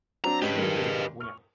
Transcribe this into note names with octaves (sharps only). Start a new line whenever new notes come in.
F#3 C4 D4 A#5
G#3 C#4 G4 B4
D#3 G#3 D#4
C#6 F6